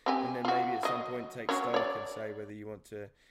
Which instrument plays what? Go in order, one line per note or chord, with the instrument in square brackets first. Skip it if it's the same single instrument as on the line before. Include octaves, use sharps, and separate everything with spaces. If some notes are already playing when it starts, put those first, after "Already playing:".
[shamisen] C4 G4 G#5
F4 F#4
F#3 D#5
F#3 C#4 C#5
C#5 D5